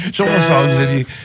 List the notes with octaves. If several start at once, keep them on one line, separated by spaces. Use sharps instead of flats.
E3 B4 G#5 A#6